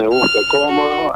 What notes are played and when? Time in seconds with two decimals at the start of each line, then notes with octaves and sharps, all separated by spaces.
0.14 F6
0.68 F#4